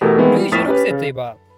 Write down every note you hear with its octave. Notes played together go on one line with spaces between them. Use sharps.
E2 B2 A3 G4 A4 A#4
D#3 E3 G#3 B3 C4 E4
G3
F2 A2 D#6 F6 A6 B6
C#4 G4 B4
C#3